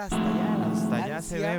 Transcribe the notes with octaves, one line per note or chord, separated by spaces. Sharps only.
F2 A2 D#3 G#3 E4 F#4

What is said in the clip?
hasta allá, a la hasta allá se ve,